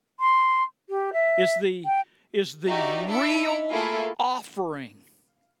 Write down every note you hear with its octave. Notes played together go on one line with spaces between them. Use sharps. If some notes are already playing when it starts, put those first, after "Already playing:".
C6
G4
E5
G5
D#4 F#4 G4 D5 E5
D4 E4 B5 E6 C#7 D7
A3 A#3 E4 F4 G#4 A4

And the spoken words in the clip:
is the, is the real offering